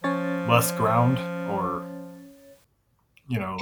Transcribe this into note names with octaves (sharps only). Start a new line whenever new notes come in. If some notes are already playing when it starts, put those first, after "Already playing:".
F3 C#4 C#5 A6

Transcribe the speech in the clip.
less ground, or you know like...